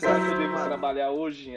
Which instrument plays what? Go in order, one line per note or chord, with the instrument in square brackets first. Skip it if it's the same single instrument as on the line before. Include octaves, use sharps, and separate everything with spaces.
[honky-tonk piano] F#3 E4 C5 B6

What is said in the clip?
Será que eu tipo, devo mano, trabalhar hoje?